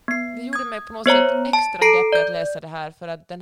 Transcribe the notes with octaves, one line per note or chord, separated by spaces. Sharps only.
B3 C7
D#6 G#6
B3 C5 C#5 A#5
A5
A4 A#5 C7 D7
D5 G6